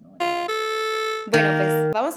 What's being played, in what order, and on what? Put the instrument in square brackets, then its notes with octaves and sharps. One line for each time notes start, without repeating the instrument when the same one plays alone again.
[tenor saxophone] F4
A4
[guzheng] D#3 [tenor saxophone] A#3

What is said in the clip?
¿no? el día de hoy. Bueno, pues vamos